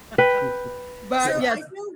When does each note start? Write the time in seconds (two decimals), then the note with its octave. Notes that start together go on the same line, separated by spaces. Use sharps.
0.18 B4 G5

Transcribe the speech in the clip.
so yes.